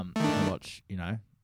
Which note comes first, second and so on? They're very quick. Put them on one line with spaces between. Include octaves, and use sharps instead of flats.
A3 D#3 D4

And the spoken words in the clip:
Um, You can watch you know